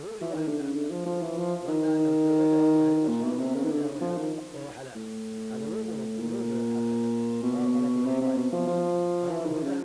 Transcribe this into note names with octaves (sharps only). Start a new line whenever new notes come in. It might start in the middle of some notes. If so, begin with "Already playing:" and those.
E3
D#3
D3
C#3
D3
F3
F3
E3
F3
D#3
A#2
B2
C3
C#3
D#3
D3
F3
D#3
A2
A#2
B2
C3
C3
B2
F3
F3
E3
D#3
C#3